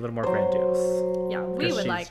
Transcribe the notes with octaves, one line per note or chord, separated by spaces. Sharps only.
F#3 C5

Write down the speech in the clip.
little more grandiose. Yeah, we would she's like.